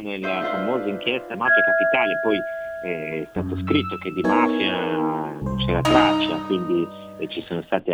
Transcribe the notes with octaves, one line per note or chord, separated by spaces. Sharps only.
D#4 C5 E5
D4 F4 B4 C5
E5 F6 G#6
F#2
E6
B3 D#4 E4 A#4 C#5 G#5
C2 C5
G2 D#4 D#5 A#5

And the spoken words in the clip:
nella famosa inchiesta Mafia Capitale, poi eh, è stato scritto che di mafia non c'era traccia, quindi eh, ci sono state